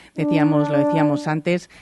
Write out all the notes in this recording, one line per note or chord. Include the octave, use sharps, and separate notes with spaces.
D4